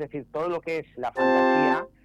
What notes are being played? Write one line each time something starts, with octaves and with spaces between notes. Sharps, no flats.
C4 F4 G4 C5 A5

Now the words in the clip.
Es decir, todo lo que es la fantasía,